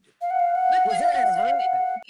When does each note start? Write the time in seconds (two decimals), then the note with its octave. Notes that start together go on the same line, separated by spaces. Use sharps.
0.21 F5
0.30 F#5
0.39 F5
0.55 F#5
0.90 F5
1.12 F#5
1.36 F5
1.59 F#5